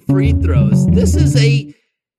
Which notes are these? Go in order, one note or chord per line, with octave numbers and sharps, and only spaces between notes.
C#3 C#4
E2
E2
C#3 G3
C#3 F#3
E2 E3 F#3
E2
D4
C#3
C#3